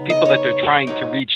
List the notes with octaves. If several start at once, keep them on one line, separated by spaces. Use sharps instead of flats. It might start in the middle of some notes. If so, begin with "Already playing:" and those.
Already playing: C#3 B3 D#4
D#5
C#5
G#2 F#3 D#4